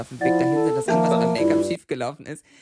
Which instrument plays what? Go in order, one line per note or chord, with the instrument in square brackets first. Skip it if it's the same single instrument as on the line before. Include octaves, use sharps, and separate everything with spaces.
[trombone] F3 [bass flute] E4 [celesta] D5 F#5 A6
[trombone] A4
[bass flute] F3 [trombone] A#3 [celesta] E5 A5
[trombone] G2 [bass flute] E4 [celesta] F4 D5